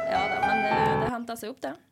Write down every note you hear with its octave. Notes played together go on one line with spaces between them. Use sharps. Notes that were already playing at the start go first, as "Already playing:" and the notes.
Already playing: E5
F#5
G5
E1 D2 D3 A5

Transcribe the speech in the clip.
Ja da, men det, det henta seg opp, det.